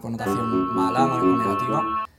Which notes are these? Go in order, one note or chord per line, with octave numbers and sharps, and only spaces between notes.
B3
G2 A3
F#2
F#2
E2
F#2
G2
A2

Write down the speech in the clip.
connotación mala ¿no? o negativa.